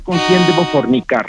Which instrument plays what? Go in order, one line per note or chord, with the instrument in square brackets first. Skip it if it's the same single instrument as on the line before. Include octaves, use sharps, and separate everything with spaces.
[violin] D#4 F#4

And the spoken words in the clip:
con quién debo fornicar.